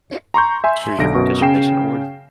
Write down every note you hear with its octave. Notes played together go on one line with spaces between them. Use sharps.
A#5 C6 C#6 G6
E5 G#5 C6
B1 D3 A#6 D7
F#2 B2 C#6
C#3 C#4 G5 C7 E7